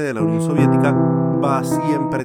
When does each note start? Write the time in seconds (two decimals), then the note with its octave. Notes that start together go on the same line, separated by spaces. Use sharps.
0.20 E3
0.58 C3
0.96 E3
1.34 E3
1.71 D#4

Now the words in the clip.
de la Unión Soviética, va a siempre